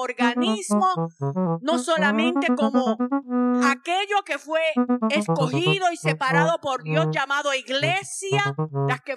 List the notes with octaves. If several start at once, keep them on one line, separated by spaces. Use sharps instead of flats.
B3
B3
A3
G#3
E3
C#3
F#3
E3
B3
F#3
G#3
A3
B3
C#4
B3
A3
B3
A3
B3
C#4
B3
B3
B3
A3
G#3
E3
D#3
C#3
D#3
D#3
E3
D#3
C#3
C#3
C#3
D#3
C#3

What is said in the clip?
organismo, no solamente como aquello que fue escogido y separado por Dios llamado iglesia, las que